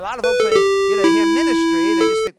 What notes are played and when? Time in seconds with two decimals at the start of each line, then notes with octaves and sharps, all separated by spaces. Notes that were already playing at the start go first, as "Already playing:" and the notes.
0.24 B4
0.40 A4
0.51 A4
0.56 G4
1.04 E4
2.01 A4